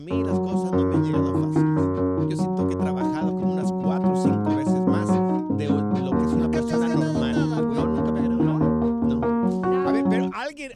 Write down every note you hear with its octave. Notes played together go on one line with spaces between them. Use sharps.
F#2
F#3
F#3
F#2
D#3
F#2
D#3
D#3
F#2
F#2
D#3
F#3
F#2
F#3
D#4
F#3
F#3
F#3
F#3
F#3
G#2
D#4
F#3
G#2
F#3
D#4
G#2
G#2
F#3
D#2
D#2
A#3
A#3
D#3
D#2
D#3
A#3
D#2
D#2
D#2
D#3
D#2
A#3
D#2
A#3
F#3
F#4
C#4
F#3